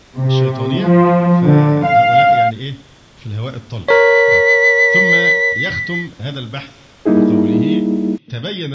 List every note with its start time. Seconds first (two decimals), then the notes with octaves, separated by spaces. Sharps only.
0.17 C3
0.81 F3
1.45 D3
1.86 F5
3.89 A#4 C#5 B6
7.06 G3 A#3 D#4 E4 G#4